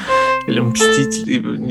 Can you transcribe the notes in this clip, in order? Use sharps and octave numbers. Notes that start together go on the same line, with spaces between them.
C5
A4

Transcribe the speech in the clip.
Или Мститель.